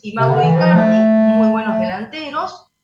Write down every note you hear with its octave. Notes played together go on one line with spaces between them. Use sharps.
C3
D3
E3
F3
A3
A3